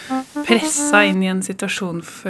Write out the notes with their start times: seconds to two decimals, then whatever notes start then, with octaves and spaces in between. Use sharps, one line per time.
0.10 C4
0.36 D4
0.49 F4
0.62 D#4
0.75 D4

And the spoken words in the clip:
pressa inn i en situasjon